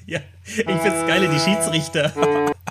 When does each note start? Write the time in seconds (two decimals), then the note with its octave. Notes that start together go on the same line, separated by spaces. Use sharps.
0.67 E3
2.16 D3